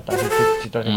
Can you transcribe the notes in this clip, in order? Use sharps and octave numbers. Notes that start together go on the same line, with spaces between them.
F#4
C5
G#4
A4